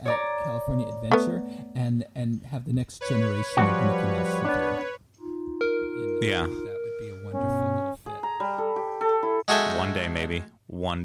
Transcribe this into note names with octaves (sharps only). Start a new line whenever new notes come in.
C#5 D5 A#5
A3 B3
B4 C#5
F3 G3 F#4
B3 D4
D#4 F4
A#4
G2 B2 B3 C#4
G#4
A#5
G3
A4
G4
A4
E4
G#3 F#4 G#4 A4 E5 G5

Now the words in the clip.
at California Adventure and and have the next generation of the Mickey Mouse Revue. In there. Yeah. That would be a wonderful little fit. One day, maybe one